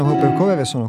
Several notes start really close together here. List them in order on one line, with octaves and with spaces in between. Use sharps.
E4 F#4 C#4 D#3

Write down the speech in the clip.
può percorrere sono